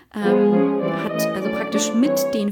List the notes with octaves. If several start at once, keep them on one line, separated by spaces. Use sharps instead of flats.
F3 G#3 B3 G#4
F3 G#3 C#4
E3 G3 C4 D5
E3 A3 C#4 D#5
D3 F#3 A3 C#4 D5
F3 A3 D4 D5
E3 G3 C4 C#5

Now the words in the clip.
ähm, hat also praktisch mit den